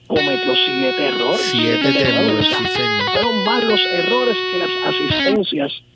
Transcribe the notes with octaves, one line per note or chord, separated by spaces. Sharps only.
F#4
D#4
C#4
C#4
D#4
D#4
F#4
F#4
G#4
B4
F#4
G#4
B4
G#4
F#4
D#4
C#4